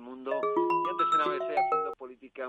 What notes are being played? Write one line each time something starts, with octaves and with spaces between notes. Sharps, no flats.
D#5
G#4
F4
B5
D6
E6
E6
F#4
E5
G5
A#4